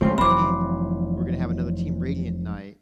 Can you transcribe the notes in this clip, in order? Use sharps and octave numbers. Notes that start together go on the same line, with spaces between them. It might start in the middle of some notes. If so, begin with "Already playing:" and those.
C2 F3 G#3 A3 C4 C#4
F1 E3 F#3 C4 B5 D6